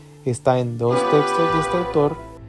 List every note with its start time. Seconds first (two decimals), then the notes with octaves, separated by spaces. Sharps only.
0.91 B3 C#4 F4 G4 B4